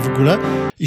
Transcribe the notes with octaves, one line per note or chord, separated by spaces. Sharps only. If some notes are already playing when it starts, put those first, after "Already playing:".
Already playing: F2 D3 G3 C4 G4
F2 D3 G3 C4